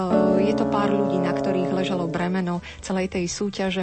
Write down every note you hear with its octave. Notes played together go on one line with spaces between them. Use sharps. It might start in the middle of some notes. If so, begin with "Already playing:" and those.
C#3 A3 D4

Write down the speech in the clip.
je to pár ľudí, na ktorých ležalo bremeno celej tej súťaže.